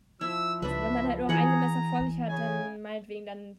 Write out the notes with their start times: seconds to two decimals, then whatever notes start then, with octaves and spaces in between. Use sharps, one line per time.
0.21 F3 E4 E6
0.62 C#2 D4 B4 E5
1.29 E3 G#4 F#5 A#5
2.29 C#3 G#5